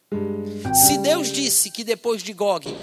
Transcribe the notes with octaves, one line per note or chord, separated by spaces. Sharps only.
G2 G#3
G#1 G5
C#3 G3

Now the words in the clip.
Se Deus disse que depois de Gog